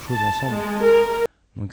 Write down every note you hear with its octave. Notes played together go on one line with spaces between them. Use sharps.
A5
G#3
A#4